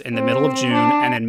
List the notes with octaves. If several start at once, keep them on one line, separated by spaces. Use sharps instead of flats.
C4
D4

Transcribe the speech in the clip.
in the middle of June, and then